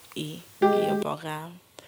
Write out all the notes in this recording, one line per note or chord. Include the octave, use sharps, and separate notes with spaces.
G#3 G4